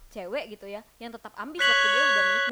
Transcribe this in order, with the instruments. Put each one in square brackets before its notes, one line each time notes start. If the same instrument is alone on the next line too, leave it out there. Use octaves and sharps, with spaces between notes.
[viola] C#5 [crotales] F#6 B6 F#7